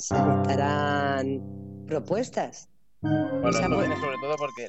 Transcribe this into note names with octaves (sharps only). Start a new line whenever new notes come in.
G2 C3 F5
G#2 D3 D#4 F#5 G6
C#4 C5
B1 F3 G4 D#6 D7
G2 C3 C4 D#4 F4
C6 A6
C6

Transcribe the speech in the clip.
se aceptarán propuestas. Bueno, esto viene sobre todo porque